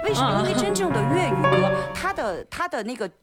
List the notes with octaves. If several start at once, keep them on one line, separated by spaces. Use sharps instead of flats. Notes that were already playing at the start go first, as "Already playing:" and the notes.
Already playing: E5
C#3
G#3
G#3
F#3
C#3
C#3
F#3
C#5
F#3 D5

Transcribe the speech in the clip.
为什么？嗯因为真正的粤语歌，它的它的那个。